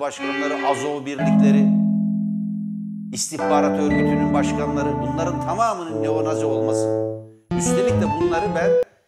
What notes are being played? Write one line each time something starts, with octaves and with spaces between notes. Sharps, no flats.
C#4 G4
E3 G#3 C4
G2 D4 B4 E5 G5
D#2 A3 B6
C3
A2
F3
B3
G#2
A5
F4
G#5
F3
B4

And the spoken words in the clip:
Başkanları, Azov birlikleri, istihbarat örgütünün başkanları bunların tamamının neonazi olması. Üstelik de bunları ben